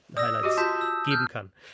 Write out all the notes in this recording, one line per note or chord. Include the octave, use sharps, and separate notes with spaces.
D5 D#6 E6 A#6
F#4 G4 D#5
F4 A5 G6 B6
E6
F6 G6